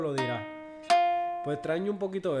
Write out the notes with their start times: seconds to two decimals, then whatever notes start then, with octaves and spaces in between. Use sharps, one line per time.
0.18 D#4
0.90 F4